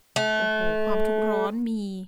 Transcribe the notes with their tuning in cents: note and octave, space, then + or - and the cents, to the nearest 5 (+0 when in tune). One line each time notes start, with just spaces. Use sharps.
A3 -30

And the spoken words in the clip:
โอ้โห ความทุกข์ร้อนมี